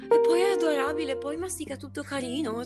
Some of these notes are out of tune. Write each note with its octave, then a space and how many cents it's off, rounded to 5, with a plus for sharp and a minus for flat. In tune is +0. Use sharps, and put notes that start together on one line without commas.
A#4 +5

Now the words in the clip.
E poi è adorabile. Poi mastica tutto carino.